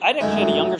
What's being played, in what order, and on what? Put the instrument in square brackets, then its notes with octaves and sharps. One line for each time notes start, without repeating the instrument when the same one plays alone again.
[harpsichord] F#2 D#3 A3 D#4 [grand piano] G#3
[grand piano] F#3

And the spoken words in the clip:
I'd actually had a younger